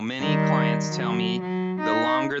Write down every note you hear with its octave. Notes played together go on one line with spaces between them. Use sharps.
D#3 G3
F#3
F#3
D#4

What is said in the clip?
many clients tell me the longer